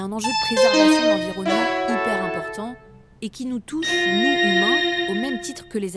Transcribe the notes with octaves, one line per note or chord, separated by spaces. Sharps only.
A5
C5
D#4
D#5
E4 F#4 C#5
A4
F4 A#6